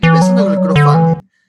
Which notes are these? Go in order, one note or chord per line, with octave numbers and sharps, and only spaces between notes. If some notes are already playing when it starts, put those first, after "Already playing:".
E3
F#3
G3
F#3
D3
E3